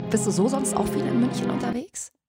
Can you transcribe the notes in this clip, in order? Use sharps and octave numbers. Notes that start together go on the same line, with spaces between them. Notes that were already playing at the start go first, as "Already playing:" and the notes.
Already playing: C3 F3 G#3 G#4
G4
F4
D#3 G3 B3
D#4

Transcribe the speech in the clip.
Bist du so sonst auch viel in München unterwegs?